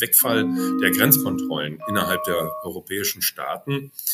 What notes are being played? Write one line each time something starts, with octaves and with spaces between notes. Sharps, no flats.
F#3 C4
C4 D#4 A#4
D#5 C#6 D6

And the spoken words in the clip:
Wegfall der Grenzkontrollen innerhalb der europäischen Staaten